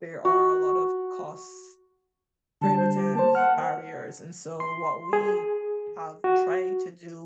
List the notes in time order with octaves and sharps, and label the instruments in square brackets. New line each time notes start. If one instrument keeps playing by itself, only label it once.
[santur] F#4
[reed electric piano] D3 G3 [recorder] A5
[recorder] C5
G4
[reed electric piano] A#3 C5 [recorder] A5
[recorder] F#5 [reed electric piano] F6
[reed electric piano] C6
G#4
F#4